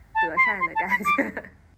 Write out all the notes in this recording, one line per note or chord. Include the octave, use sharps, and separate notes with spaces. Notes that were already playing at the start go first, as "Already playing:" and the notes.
A5
C6
B5
C6
A5
B5
D6